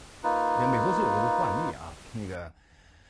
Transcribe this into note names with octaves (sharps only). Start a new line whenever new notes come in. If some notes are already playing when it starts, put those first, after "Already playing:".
A#3 D#4 F4 B4